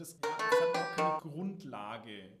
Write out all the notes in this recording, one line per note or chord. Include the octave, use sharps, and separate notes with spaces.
A#4
A3
B4
G4
D#3